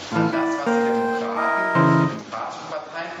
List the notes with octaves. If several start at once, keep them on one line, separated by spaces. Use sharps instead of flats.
A2 E3 F4
E4 D5 B5
A#3 C5 G5
E4 A#4 D#5
C#3 E3 C5